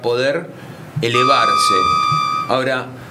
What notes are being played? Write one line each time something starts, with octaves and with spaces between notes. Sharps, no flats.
D6 D#6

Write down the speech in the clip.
poder elevarse. Ahora,